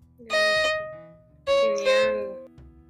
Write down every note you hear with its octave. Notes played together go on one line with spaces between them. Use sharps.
D#5
C#5
C5